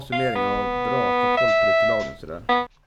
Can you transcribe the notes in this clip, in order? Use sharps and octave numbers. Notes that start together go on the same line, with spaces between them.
F5
B3
E5
B3